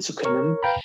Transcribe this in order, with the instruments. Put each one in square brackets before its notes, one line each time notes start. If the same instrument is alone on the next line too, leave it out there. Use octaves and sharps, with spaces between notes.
[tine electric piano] A#4 C#5 C#6
B4 F5 G5 A#5 B5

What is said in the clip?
zu können,